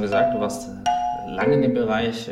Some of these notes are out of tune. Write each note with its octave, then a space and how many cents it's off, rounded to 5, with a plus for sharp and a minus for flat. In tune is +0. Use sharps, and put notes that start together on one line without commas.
B3 -5 E5 +45
F5 +45 G#5 +20
A#3 +0 A4 +0 C5 +0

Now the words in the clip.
gesagt, du warst äh, lang in dem Bereich